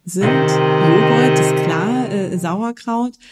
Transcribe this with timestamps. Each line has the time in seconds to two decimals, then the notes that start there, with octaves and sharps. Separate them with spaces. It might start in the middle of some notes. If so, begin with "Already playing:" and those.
0.20 C3 D#3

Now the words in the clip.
sind? Joghurt ist klar, äh, Sauerkraut.